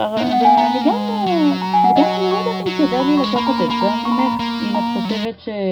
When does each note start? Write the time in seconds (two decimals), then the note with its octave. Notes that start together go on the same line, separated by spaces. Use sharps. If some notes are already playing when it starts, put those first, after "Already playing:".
0.17 A#3
0.22 B3
0.33 F#5
0.45 G#5
0.57 B3 A#5
0.81 A#3
0.91 G#3
1.26 F#3
1.62 A#5
1.73 G#5
1.84 F#5
1.96 F#3 D#5
2.31 C#6
2.66 F#3
3.00 B5
3.17 C#6
3.24 G#3
3.36 A#3 B5
3.47 A#5
3.58 B5
3.70 A#3 B5
3.81 A#5
4.05 C#6
4.12 B5
4.19 A#5
4.27 B5
4.39 A#3
4.75 A#5
5.05 F#3
5.09 G#3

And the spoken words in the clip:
ואני גם, וגם אני לא יודעת אם כדאי לי לקחת את זה ממך, אם את חושבת ש,